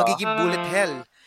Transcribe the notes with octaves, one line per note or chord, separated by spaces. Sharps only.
A3
A3
F3